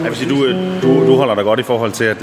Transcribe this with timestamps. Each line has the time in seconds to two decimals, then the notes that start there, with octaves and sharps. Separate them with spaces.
0.49 F#3
0.82 E3 G4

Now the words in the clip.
Jeg vil sige, du, øh, du, du holder dig godt i forhold til, at...